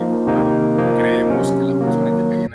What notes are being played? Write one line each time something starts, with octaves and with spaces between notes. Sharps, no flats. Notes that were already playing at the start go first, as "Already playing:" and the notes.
Already playing: F3 A#3 D#4
C3 D#3 A#3 D#4
F3 A#3 D#4
C3 F#3 C#4
D#3 F#3 A#3